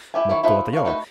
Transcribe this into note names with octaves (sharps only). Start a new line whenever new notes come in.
E4 G4 G#5
D#3 F#3 E4
F3 D#4 E4 B4 E5
F#4 F5
A3 D#4 F#4 B4